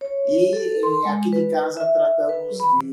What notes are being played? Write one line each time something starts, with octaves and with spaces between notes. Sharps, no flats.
C#5
A4
C6
G#3
B4
E5
B4
B5